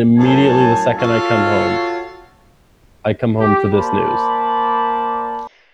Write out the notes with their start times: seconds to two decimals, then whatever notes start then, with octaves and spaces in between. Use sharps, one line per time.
0.17 F#2 A2 G#5 A5
0.98 F4 F#4 A4 C#5 F5
3.40 G4
3.74 A#3 C5 D5 A5 B5